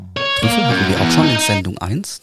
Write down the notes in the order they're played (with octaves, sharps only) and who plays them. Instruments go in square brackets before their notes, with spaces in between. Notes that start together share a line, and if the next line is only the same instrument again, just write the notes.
[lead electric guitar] C#5
A#3
F#2
E2
D#4
D#4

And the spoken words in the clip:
Trüffel hatten wir auch schon in Sendung 1.